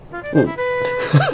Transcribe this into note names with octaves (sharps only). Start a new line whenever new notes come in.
F4
D5
C5
E4
B4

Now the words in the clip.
嗯。